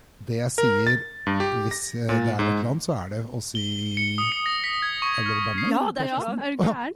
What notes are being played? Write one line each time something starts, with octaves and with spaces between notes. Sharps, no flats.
A#4
A6
G2
G4
A#6
A#2
G#2
G7
C#7
D#6
C#7
A#6
B6
G#6
C#6
F6
C7